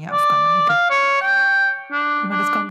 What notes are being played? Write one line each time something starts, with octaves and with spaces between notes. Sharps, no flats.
D5
F5
C#5
G5
D4
D4